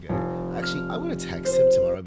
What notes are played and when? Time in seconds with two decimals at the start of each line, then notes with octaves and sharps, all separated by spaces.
0.09 F1
0.62 F6
1.45 C5